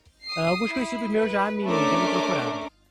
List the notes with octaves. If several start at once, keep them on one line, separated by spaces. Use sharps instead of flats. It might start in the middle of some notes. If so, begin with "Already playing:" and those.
D#6 C7
E4
B4
A3 C#4 D4 A#4 D6